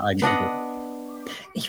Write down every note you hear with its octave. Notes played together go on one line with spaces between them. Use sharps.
B3 D4 D#5 F#5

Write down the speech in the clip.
eigentlich. Ich